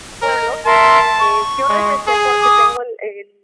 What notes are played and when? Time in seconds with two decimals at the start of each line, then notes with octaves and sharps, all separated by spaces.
0.22 A#4 D#5
0.65 A#4 E5 A5 C6
1.19 C#6
1.69 G#3
2.08 G#4
2.41 D6 D#6